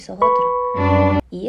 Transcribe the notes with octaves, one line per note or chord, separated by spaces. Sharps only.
B4 B5 C#6
F#2 G3 D4